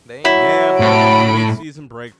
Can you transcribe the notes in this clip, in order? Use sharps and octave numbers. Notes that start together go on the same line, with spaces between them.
F#3 E4
A2 B5 D7